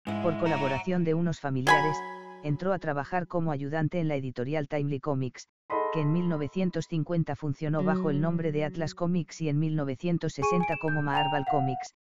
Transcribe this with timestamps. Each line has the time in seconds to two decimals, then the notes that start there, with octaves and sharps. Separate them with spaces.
0.07 G#2 G#3 E4
0.46 F#5 A#5
1.67 F#3 G#5 B5
5.70 G#4 A4 D#5 F#5 B5 C6
7.79 F#3
10.42 G#4 G#5 C#6 D#7
10.60 G#5 D7
10.72 E7
10.88 G6
11.13 G5 A#5 F7
11.47 F5 F#5